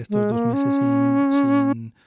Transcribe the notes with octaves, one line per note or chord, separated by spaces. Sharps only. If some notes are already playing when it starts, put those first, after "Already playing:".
G#3
A#3
C#4